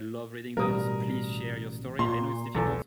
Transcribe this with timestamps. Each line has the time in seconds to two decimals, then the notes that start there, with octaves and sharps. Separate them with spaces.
0.57 A1 B2 G3 A#4 D#6
1.99 A#2 C6
2.55 B1 E2 A4